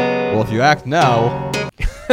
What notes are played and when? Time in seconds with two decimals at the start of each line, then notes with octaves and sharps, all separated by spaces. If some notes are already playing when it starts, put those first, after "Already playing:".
Already playing: D#2 C#3 F#3 G#3 B3
1.01 D#2 C#3 F#3
1.54 G#3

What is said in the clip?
Well, if you act now,